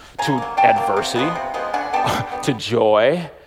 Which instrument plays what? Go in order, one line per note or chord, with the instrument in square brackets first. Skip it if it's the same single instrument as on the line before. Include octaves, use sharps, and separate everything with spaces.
[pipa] C#3 G#5 A#5
F#3 A#3
C#3 G5 A5
F#3 A#3
C3
F3 G#3 B3
C3
F3 G#3 B3
D3 F#5 G#5
G3 B3 G5 A5
D3
G3 B3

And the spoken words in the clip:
to adversity, to joy.